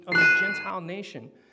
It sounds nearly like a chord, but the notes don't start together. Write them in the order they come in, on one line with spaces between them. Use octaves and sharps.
C7 F#6 E7 D#7